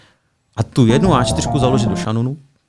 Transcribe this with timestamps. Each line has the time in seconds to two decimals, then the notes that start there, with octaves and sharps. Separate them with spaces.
0.89 A3
1.05 A#1
1.17 A2
1.30 D#2
1.46 A#2
1.62 G#2
1.73 G#3
1.86 F3